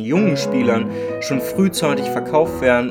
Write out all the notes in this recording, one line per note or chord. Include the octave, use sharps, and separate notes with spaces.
C#3 C#5
G#3 B3
G#2
E3 B3
A2 D#5
E3 A3
A2
G#3 B3
B2 F#5
F#3 B3
E2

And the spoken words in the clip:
jungen Spielern schon frühzeitig verkauft werden